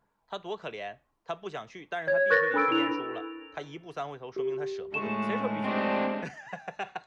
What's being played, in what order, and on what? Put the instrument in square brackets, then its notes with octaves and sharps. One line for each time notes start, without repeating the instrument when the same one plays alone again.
[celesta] C#5 G#6
A#4 B4 C#6 F#6 A6 A#6
D4 A4 B5 E6 D7
E4 F7
G4
[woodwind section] A2 D4 C#6 [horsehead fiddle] G#3 A3 [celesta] E7
[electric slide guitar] C4 D4 [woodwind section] G4 D5 D#5